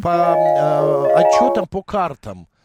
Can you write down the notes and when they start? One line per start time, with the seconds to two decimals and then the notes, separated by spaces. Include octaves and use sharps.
0.13 F4 F5
0.16 C#5
0.23 D#5 G#5
0.34 D#5 G#5
0.46 F5
0.77 F4 G#4 C#5
1.05 D#5
1.09 F5
1.17 D#5 G#5
1.25 F5 A#5
1.33 G#5 C#6
1.41 F4 C#5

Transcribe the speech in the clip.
по э, отчетам по картам